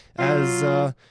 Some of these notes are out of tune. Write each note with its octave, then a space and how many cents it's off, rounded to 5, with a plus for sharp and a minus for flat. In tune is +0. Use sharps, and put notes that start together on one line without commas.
F#3 +0 F4 +0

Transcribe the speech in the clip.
as uh,